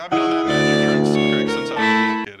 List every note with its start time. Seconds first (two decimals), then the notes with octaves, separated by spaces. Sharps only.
0.11 E4 G#4 D#5 F#5
0.47 D2 D5
1.15 C#5
1.47 A#4
1.76 A3 E4 A5